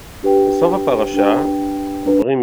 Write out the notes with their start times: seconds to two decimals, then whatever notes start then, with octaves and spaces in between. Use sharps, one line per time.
0.23 D4 G4 B4 G5
1.14 D4 G4 B4 G5
2.06 D4 B4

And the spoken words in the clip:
בסוף הפרשה עוברים